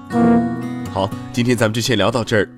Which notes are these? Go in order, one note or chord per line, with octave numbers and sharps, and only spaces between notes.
F2 E3 A#3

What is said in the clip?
好，今天咱们就先聊到这儿。